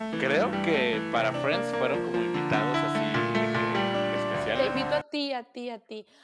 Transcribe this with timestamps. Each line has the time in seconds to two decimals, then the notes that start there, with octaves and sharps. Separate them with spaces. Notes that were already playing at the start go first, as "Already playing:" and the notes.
Already playing: A3
0.13 E3
0.33 G2
0.53 G3
0.74 A3
0.93 E3
1.14 C3
1.34 D4
1.53 A#3
1.73 A#3
1.94 F3
2.14 F3
2.34 D3
2.53 D3
2.74 E4
2.95 A3
3.14 A#2
3.35 A3
3.55 A#2
3.75 G3
3.94 D4
4.15 D4
4.34 D2
4.55 C4
4.75 D3